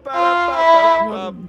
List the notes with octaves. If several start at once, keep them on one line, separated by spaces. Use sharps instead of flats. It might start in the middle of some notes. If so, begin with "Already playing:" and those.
F4
E4